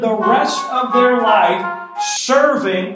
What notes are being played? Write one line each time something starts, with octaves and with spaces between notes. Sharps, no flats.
F#4 C6
C#6
D#6
G#4 C#6
G#5
F4 A#5
F4
G#5